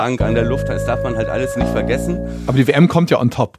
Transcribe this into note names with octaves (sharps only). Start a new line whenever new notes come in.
G#1 C#5
A#1